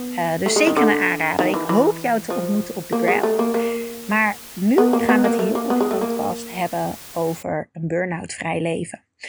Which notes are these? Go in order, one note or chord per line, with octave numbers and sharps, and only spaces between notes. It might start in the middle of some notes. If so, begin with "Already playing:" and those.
Already playing: B3
A3
G#3
D#3
D3
D#3
E3
E3
F3
A#3
G#3
A3
A#3
A#3
B3
A#3
B3
A#3
A3
A#3
B3
G#3
A3
A#3